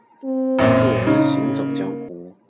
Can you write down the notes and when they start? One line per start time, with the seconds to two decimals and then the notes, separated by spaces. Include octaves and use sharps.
0.24 C4
0.59 A1 F#2 A#2
1.06 C#3 D#4
1.37 A2
1.68 A#3